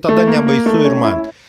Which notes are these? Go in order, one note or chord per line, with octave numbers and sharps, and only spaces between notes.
A3
A#3
A#3
A3
C#4
E4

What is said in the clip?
tada nebaisu ir man.